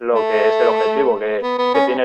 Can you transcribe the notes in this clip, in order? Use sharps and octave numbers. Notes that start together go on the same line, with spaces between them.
A3
B3
B3
C#4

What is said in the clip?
lo que es el objetivo que, que tiene